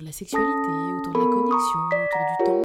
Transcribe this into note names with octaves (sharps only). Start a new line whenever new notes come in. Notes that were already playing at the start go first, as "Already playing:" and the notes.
C#4 A4 A5 D#6 A#6
B3 A4 A#4 B5
A#5 C#6 D#6
D5 B6
F#5 A#5 A#6
F4 G4 A#4 C#5